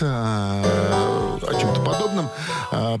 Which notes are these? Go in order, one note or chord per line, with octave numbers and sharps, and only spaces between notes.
D3 F3 G#3 D4 C5 D5
B3 D#4 G4 A#4
A#1 F2 A#3 F#4
C2 E3
A4 C#5 E5 G5
B4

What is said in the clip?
э, о чем-то подобном. Э,